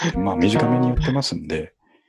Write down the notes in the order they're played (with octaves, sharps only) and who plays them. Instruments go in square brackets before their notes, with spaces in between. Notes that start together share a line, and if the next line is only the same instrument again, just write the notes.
[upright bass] C#3 [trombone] A#3
[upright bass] D#3 [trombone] F#3
[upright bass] D#3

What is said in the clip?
まあ短めに言ってますんで、